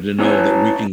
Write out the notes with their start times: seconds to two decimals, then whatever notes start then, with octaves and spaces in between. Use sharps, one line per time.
0.19 C#4 E4 C#5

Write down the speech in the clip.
to know that we can